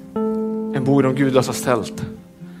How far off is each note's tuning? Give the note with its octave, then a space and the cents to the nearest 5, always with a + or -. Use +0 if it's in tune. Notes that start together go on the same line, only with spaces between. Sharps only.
A3 -25 A4 +0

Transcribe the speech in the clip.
än bo i de gudlösas tält.